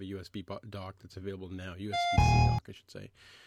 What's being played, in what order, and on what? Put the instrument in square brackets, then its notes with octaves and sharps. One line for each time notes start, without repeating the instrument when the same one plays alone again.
[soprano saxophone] F5
[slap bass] D#1 [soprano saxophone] G#5